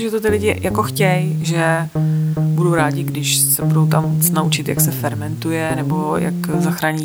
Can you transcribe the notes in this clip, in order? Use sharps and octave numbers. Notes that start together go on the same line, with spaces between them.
F#2
G#2
C3
D#3
D#3
D#3
C#3
D#3
D#3
F3
D#3
C3
C#3
D#3
C3
A#2
G#2
A#2
C3
C#3
F3
F#3
F3
F3